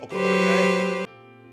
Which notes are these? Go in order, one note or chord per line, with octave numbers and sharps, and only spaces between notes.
F#3 G4 B4 C5